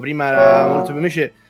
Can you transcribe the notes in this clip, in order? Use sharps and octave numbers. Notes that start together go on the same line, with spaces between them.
A#2 F#3 C#5